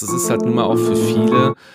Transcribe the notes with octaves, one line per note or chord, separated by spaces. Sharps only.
F3 C#6
A3
A3
F3
A#2 D6
A3
A#2
A3
A#2 C#6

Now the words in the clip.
Das ist halt nun mal auch für viele